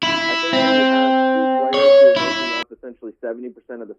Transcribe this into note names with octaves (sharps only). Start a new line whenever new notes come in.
E4
C4
C#5
E4